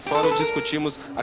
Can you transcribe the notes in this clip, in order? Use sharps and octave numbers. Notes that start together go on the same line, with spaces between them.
G4
A4
B4
A4
A#4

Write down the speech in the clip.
fórum, discutimos a